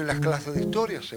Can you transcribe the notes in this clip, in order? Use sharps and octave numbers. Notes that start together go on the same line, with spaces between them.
D3
F3 G#3